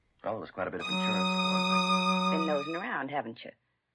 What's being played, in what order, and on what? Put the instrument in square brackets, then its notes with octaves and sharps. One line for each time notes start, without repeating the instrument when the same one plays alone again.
[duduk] F#3 [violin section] D#6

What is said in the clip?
Well, there was quite a bit of insurance, for one thing. Been nosing around, haven't you?